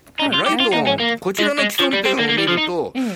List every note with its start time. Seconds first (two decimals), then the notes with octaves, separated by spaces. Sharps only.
0.20 D#4
0.34 F4
0.46 G4
0.60 F4
0.73 D#4
0.87 C#4
1.00 A#3
1.39 G#3
1.58 G#3
1.79 F3
1.93 G3
2.05 C4
2.19 A#3
2.29 A#3
2.38 G3
2.49 F3
2.58 D#4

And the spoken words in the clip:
はい、ライトオン、こちらの既存店を見ると、え